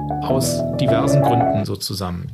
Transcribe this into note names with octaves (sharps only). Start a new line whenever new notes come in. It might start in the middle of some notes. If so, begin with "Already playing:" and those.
Already playing: D2 D3 G#5
F#5
E2 B2 E5
D5
E5
D5
C#2 C#3 E3 E5
C#5
D5
G#5
F#5
F#5
E5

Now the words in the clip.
aus diversen Gründen so zusammen.